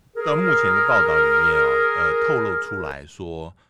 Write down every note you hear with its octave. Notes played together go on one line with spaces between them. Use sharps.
G#4 A#4